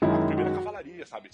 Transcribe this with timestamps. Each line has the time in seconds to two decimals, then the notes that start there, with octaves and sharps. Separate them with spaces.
0.02 F#2 D#3 G#3 D#4 E4
0.37 F#4